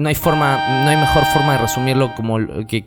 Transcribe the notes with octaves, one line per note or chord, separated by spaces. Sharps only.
D#4 G5